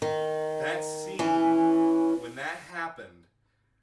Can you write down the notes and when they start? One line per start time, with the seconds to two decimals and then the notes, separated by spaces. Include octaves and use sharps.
0.02 D#3
1.19 E3 C#4